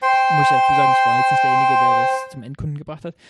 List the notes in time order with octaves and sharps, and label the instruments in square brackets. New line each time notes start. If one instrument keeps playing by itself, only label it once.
[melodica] C5 G5 C6